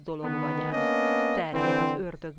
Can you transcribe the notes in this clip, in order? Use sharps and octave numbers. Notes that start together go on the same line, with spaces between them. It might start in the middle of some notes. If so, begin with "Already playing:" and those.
D#3 B3
A#3 B3 C#4 D4 D#5
D3 E3 C4